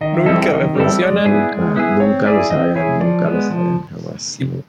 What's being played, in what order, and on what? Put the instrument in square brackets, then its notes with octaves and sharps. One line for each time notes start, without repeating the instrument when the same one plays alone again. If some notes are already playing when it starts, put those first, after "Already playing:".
[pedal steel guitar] D#3 [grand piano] D#5
[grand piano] E5
[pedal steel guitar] G3 C4 E4 A4 [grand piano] D#5
[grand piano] E5
[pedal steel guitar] D#3 [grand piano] D#5
[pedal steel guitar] G3 C4 E4 A4
[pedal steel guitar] G#3 [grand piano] D5
[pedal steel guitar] B3 E4 G#4
G#3
B3 E4 G#4
[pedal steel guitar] C4 [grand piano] C#5
[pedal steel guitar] E4 G#4 [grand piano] D5
[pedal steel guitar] C4 [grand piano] D#5
[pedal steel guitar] E4 G#4 [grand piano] C#5
[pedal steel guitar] F3 [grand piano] D5
[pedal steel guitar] G#3 B3
F3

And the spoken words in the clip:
Nunca me funcionan. Nunca, nunca los hagan, nunca los hagan, jamás.